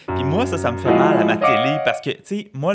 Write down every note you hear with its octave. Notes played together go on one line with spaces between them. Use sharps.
F#2
F3 G#3 E4 F#4 D#5 F5
C#5 D#5 F5 F#5 D6 C#7